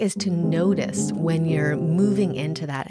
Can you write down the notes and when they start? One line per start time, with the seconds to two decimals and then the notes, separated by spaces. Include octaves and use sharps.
0.16 G2
0.42 D3 G#3 C4
0.69 G2
0.95 D3 G#3 C4
1.20 F2
1.48 C3 G3 C4 G4
1.74 F2
1.99 C3 G3 C4 G4
2.25 C3